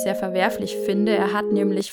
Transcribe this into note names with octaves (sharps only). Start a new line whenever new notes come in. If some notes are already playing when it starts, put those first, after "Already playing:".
Already playing: G#3 A#3 C5 D#5
G#3
G#3
A#4
G#3 G#4 C5
G#3 G#4
F4 G#4
G#3 G#4
G#3 G#4
D#4 G4 A#4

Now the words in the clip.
sehr verwerflich finde. Er hat nämlich